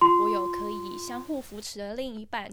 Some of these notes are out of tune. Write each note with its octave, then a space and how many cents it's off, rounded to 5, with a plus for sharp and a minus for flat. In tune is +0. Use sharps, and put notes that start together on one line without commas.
F4 +0 C6 -15